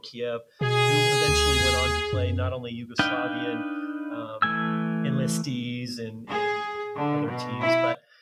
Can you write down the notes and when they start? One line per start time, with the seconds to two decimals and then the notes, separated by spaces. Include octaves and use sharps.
0.61 B2 G#4
1.28 D2
1.60 D#2
2.13 F#2
2.99 D4 D#4 B4 F5 G5
4.42 E3 A3 G#5 E6
6.30 G#4
6.96 D3
7.27 B2
7.62 E4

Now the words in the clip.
Kiev, who eventually went on to play not only Yugoslavian um, enlistees and, and, and, other teams, but